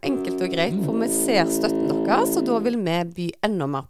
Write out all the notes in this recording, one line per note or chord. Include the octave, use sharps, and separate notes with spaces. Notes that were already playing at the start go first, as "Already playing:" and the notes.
F#2
A1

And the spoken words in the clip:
Enkelt og greit, for vi ser støtten deres, og da vil vi by enda mer